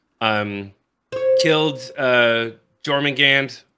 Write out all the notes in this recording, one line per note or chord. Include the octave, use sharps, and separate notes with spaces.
C5 C#5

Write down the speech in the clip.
Um, killed uh, Jormungand